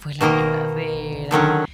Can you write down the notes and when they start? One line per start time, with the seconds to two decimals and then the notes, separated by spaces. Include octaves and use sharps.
0.21 B2 D#3 A#3 D#5
1.31 D3 D#3 F#3 C#4